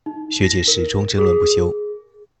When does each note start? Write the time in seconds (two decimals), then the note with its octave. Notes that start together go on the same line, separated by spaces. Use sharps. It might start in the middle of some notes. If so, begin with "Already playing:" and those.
0.06 D#4
0.43 A#6
0.68 A#4
1.18 G#4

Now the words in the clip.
学界始终争论不休。